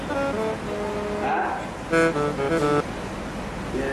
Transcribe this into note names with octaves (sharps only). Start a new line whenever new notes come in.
D4
C#4
G#3
A3
G#3
E3
D3
C#3
E3
D3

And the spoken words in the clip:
ها؟